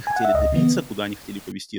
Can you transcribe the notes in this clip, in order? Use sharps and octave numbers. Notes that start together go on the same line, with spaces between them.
G#5
F#5
E5
C#2 D#5
C#3 E3 B3